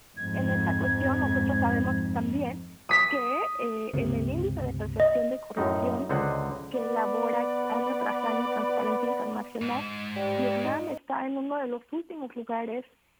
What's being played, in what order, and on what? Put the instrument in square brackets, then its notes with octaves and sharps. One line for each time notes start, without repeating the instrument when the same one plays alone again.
[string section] F2 G#2 [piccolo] G#6
[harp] D#6 B6
[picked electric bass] G1 C#2 C3
[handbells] D#5
[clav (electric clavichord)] F#2 A2 D#4
C#2 D3 C5 D#5 F#5
[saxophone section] B3 D5
[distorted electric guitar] G#2
[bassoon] G3
D#4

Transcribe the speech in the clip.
En esta cuestión nosotros sabemos también que eh, en el índice de percepción de corrupción que elabora año tras año Transparencia Internacional, Vietnam está en uno de los últimos lugares,